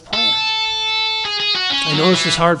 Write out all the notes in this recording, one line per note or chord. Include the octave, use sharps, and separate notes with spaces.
A4
G#4
G#4
F#4
C#4
F#3
E3